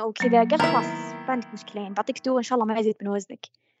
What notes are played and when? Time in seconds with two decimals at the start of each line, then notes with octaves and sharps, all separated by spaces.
0.20 F#3 A#3
0.60 D#3 B3 E4 A#4 E5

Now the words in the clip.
أو كذا. قال خلاص ما عندك مشكلة يعني بعطيك دواء إن شاء الله ما يزيد من وزنك.